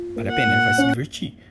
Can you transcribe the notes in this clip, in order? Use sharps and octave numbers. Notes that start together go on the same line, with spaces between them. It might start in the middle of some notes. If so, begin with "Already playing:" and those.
Already playing: F4
A#3
F#5
A#2
C#4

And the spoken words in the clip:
Vale a pena, ele vai se divertir.